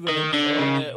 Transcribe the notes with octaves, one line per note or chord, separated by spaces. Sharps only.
D#3
D3
C#3